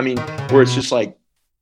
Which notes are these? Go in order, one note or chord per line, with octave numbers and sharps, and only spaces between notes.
D#3
D#3
C#3
B2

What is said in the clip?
mean, where it's just like